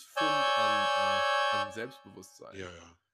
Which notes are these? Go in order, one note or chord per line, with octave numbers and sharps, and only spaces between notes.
C#5 D5 G#5 E6 G6